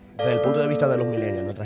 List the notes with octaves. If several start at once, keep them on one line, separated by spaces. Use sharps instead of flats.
A4 D5 F5
A#3
A4
F4
F4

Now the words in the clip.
desde el punto de vista de los millennials, nuestra